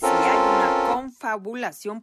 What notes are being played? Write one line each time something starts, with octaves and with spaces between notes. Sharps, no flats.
C4 C#4 F4 A4 A#4